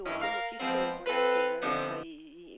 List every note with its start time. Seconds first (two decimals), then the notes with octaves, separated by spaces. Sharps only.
0.06 G2 D#3 E3 C#4 E4
0.22 A#4 F5
0.60 F3 G#3 B3 C4
1.06 C4 F4 A4 B4
1.62 D3 F3 G3 B3 C4 D#4